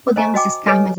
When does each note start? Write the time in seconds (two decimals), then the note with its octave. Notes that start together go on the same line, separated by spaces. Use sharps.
0.16 C5 D#5 G#5 A#5
0.34 F#4 D#5 G5 D6
0.66 G4 A4 B4 C#5 D#5 G#5